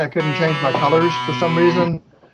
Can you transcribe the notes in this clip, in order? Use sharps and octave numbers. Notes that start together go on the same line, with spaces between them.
F#3
E3
B2
B2